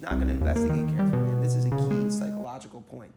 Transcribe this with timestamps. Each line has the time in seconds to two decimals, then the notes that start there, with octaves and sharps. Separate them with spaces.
0.11 C2
0.41 D#2
0.56 A#3
0.69 D#3
0.99 G3
1.13 B2
1.72 C#3
1.91 G#3